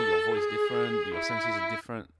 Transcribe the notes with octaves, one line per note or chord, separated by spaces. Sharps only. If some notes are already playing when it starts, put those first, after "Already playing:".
Already playing: A4
G#4
E4